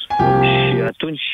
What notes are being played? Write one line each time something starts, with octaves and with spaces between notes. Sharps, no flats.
G#5
C2 C3 F3 A#3 G4 G5